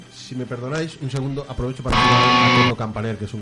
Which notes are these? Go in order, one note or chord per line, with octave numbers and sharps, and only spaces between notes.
F2 B2